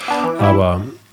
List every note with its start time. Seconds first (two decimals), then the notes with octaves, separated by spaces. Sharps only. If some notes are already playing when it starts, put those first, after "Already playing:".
Already playing: D6
0.08 B3 D4
0.24 E3
0.39 G3 E4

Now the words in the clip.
Aber